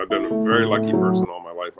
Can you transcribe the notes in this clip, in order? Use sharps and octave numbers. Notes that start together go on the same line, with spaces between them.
E4
A3
A2
A3
F#3